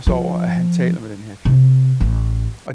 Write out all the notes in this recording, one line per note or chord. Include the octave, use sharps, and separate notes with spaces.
F3
C3
A1